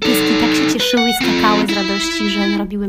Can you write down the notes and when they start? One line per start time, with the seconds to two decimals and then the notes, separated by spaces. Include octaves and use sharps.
0.02 D#4 A4
0.80 B4
0.97 F#5
1.21 C4 F4
1.69 E4